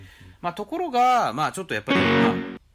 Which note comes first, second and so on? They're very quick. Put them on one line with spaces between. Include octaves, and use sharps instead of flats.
C#4 F#3 B3 A#3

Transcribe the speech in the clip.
まあ、ところが、まあ、ちょっとやっぱり、まあ、